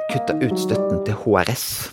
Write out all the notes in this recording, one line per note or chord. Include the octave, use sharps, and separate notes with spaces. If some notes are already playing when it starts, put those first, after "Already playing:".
Already playing: D#5
A#3
D#3
F#3
G3 D5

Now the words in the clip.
kutta ut støtten til HRS,